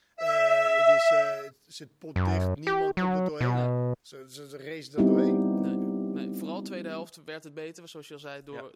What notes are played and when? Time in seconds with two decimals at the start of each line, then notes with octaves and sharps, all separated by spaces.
0.17 E5
2.16 F#2
2.67 G4
2.97 F#3
3.41 B2
4.98 G3 B3 C4 D#4 E4 G4